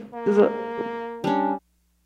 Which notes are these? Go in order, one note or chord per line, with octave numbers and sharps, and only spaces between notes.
A#3
G3 C#4 D4